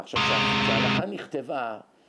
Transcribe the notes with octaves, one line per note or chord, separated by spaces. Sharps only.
C3 G#3